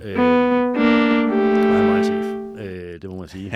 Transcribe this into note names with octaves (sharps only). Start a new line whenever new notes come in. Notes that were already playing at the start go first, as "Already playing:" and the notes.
B3
A#3 D4
A3 G4